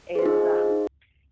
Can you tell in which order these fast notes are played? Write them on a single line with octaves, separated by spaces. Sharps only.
G#4 C5 F4 D#4